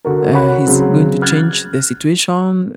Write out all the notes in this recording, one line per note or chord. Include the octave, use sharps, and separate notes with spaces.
D3 F#4 A#4
F#4 C#5 F#5 B5 F#6
C#3 F#3 C4
F6 F#6 G#6 A6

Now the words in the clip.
Uh, he's going to change the situation.